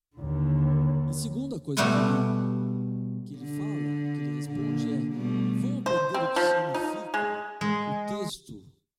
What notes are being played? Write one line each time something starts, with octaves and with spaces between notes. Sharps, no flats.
D#2 D3
B2 G3 A3 F#5 G#5 C6
D3
A#2 D3
B2 G3 A3
C5
C4
F3
D#4
G#3
G#3